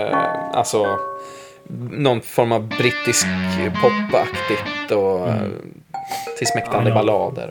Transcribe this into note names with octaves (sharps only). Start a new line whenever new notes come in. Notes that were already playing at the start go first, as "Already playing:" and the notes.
C#4 D#5 F5 G5 A5 C#6
G4 C#5
D4
F#2
G#3 C6
F#4
G2 C5
D4
G5
G5
A#4
F5
G#4
G4